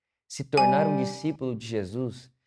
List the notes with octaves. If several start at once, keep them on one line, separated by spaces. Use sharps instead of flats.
G3 G#5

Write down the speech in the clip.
Se tornar um discípulo de Jesus,